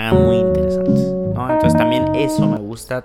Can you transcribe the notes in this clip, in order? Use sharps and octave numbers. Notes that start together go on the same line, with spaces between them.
E2 C#3 F#3 G#3
D#2
C#3 G#3 C#4
G#1
D#4
F#2 E3 A#3
D#4
F#1
D#3 G#3